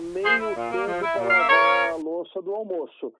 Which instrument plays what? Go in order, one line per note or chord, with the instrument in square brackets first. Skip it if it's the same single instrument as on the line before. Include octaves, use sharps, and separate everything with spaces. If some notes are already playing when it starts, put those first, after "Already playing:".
[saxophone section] F3 G#4 C5
E4
A#2
A#3
F3
E4
A#2
A#3 F5
E5
C#3 A#4 C#5
C#4